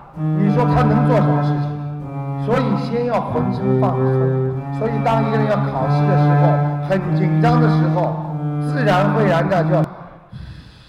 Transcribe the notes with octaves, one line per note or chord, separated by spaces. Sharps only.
D#3
D3
C#3
B2
C3
C3
C#3
D3
D#3
D3
D#3